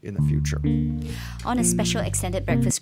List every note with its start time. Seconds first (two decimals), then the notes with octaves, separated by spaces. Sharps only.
0.18 D2
0.64 D3 A#3
1.10 A#1
1.56 A#2 F3
2.02 G1
2.49 C3 A#3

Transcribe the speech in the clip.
in the future. On a special extended breakfast